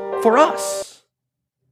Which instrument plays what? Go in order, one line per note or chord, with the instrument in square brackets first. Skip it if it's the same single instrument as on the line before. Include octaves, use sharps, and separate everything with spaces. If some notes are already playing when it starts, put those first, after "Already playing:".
Already playing: [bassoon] G3 [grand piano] A#4 D5
[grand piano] G4 C5
A#4 D5